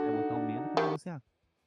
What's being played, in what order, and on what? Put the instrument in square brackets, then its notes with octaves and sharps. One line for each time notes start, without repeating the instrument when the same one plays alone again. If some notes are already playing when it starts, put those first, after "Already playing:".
Already playing: [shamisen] D3 [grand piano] F#4
[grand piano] D#4
D4
D#4
[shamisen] D#3 [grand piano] G4